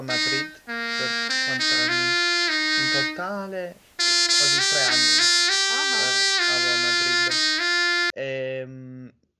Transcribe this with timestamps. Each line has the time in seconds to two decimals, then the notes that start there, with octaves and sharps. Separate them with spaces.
0.09 D#4
0.69 A#3
1.29 C4
1.59 D#4
1.88 F4
2.49 D#4
4.00 F4
4.29 F4
4.59 G4
4.89 D#4
5.19 F4
5.49 G4
6.39 F4
7.30 D#4
7.59 F4